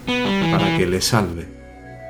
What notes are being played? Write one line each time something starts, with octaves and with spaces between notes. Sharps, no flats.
B3
G3
E3
E3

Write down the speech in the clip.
para que le salve.